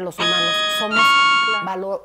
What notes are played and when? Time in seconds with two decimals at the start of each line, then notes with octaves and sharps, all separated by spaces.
0.19 D#5 G#6
0.92 C#6 F6